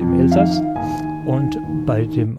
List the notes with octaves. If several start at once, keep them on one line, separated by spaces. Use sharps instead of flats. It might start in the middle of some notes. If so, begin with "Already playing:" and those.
Already playing: F2
D#3 F5
D#2 G#5
D#3
D#2
D#3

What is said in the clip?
im Elsass. Und bei dem